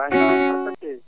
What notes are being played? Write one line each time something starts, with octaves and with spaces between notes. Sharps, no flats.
C#4 F#4
E4
F#4